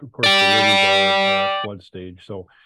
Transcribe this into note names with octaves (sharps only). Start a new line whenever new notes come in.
D5 G5